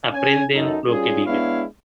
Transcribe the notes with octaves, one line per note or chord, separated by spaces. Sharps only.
C#4 G#5
F#2 D#4 A4
G3 C#4 F4 G#4
G#3 B3 D4 E4 C#5 F5